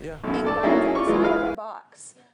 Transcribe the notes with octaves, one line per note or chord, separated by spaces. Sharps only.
B1 F#2
A4 D5 A5
F#3 A#3 C#4 D#4 E4 G#4
F4 D5 C#6
E3 F#3 G#3 F4
E4 G#4 B4 F5